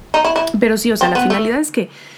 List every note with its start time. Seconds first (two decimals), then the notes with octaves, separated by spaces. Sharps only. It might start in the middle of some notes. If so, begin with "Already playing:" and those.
0.14 D#4
0.25 E4
0.36 E4
1.01 C4
1.15 B3
1.30 A3